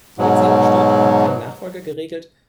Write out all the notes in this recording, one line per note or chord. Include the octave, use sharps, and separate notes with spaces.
G#2 B2 F#3